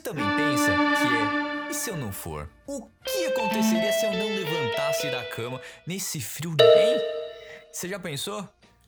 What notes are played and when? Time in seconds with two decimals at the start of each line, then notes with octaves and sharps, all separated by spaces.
0.16 D4 D5
3.07 C5
3.40 A5
3.51 A3
3.75 E5
4.13 A4
4.47 A#4
4.74 E5
5.00 B4
6.59 A4 A#4 D#5 E5